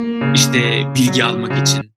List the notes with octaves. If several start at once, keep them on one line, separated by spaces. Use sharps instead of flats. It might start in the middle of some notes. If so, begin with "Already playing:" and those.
Already playing: A#3
C#3
C#3
F#3
C#3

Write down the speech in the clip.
İşte bilgi almak için.